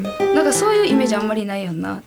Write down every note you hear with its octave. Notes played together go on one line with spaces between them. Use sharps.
D#5
G4
E3
A3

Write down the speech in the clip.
んなんかそういうイメージあんまりないよな。